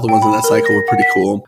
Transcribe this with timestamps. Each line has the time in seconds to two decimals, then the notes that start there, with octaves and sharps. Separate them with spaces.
0.09 G5
0.22 B5
0.44 A#4
0.66 A#6
0.88 F#5
1.02 B6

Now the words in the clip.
the ones in that cycle were pretty cool.